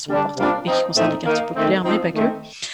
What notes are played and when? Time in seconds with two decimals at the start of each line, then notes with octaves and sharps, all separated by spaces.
0.08 D3 G3 D4
0.37 C3 G3 A#3 D4 F4
0.67 F3 C4 D#4
0.96 A#2 A3 C4 D#4
1.26 D#3 A#3 D#4
1.55 D#3 A3 C4
1.84 F3 C4 D#4
2.14 D#3 A3 C4